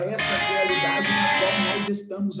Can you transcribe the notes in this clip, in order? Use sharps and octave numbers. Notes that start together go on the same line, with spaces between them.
F4 D#5
G#4
C#4
D4 G#4
C4 E4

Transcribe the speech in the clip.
essa realidade na qual nós estamos